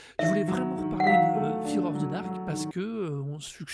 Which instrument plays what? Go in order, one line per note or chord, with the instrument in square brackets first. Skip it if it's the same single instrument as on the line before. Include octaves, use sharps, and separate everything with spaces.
[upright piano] D#3 [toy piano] E5
[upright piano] F#3
D#3
[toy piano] F#5
[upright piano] F#3 [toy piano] F5
[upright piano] A3
D4
F#3
F#3
D#3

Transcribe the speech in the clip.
je voulais vraiment reparler de Fear of the Dark parce que euh, on- je suis